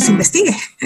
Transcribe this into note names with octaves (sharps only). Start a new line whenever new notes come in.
E3 C4 F#4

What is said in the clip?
se investigue.